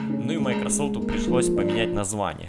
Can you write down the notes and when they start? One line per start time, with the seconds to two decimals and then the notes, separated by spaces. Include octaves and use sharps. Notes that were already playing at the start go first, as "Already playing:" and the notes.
Already playing: C#3 A3
0.10 C#4
0.39 G#3
0.69 G#3
0.98 A#3
1.27 F3
1.56 D4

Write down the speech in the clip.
ну и Microsoft пришлось поменять название.